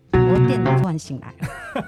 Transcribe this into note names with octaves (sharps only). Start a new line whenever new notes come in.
B2 F#3
B2
A#2
C3